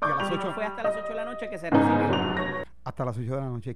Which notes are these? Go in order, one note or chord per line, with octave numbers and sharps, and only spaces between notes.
D5 C#6 D6 G6
G3 G4 F7
D#5
G#2 C#3 A#3 B3 D#4 G#5
F1 F#3 D4 F#4 F7
C#5 A#6